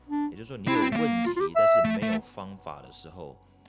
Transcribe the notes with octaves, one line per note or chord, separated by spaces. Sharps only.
D4
C4 E4
D4
C4
A3
A#3
F4
F4
G4
E5
A3
A3